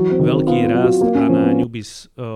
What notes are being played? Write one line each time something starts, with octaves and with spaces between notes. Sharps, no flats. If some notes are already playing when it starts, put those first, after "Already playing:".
Already playing: E3 F#3
C4
D#3
C4
B3 F4
F4
F#3
F#4
A#3 F4
C#4
F3 C4
B3